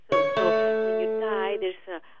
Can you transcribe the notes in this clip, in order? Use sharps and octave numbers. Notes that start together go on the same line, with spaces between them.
C#5
A3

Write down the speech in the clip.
So so when you die, there's a